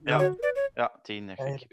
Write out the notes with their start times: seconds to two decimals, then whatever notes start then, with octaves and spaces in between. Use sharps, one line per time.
0.15 G4
0.19 F#4 C#5
0.39 A#4
0.42 B4 D5
0.56 C#5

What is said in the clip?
Ja. Ja. Ja, tien, denk ik.